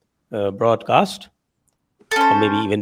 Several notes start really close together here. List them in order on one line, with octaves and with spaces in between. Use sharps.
A4 C#4 C5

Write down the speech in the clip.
uh, broadcast, or maybe even